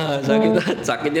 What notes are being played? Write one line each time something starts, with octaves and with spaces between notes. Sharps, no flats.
A3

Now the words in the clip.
Sakit sakitnya